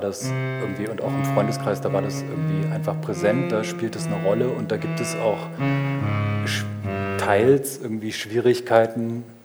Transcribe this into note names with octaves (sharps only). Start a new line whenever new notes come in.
C3
C#3
C#3
D#3
F3
E3
E3
C#3
G#2
G2